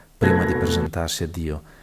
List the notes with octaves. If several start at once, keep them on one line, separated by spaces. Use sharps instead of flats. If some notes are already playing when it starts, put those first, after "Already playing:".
F1 B2 A4 F#6 G#6 A#6